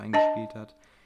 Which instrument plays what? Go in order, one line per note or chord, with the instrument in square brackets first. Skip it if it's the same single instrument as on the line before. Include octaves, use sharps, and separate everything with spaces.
[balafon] D4 D#5 A5